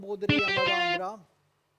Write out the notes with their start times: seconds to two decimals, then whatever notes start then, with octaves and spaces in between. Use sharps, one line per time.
0.30 D4
0.39 E5
0.48 G4
0.57 C5
0.66 F4